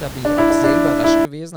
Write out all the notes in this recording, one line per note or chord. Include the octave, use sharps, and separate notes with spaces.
D4
E4
D4
D4
E4